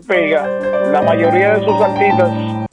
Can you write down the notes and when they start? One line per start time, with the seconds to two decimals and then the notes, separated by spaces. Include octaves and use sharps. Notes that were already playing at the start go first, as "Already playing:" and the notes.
0.14 G3 D5
0.36 G3
0.44 C5
0.58 D4 C5
0.73 D5
0.80 G3
1.02 A2 D#5
1.24 D4 G5
1.46 G3
1.68 D4 A#5
1.82 A5
1.90 D4
1.96 G5
2.10 A2 A5
2.34 D4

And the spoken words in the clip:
pega, la mayoría de esos artistas